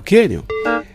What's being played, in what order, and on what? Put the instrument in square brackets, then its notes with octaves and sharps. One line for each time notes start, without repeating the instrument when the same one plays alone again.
[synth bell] A4
[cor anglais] A#3 [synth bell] D#4 D5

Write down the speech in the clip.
Canyon.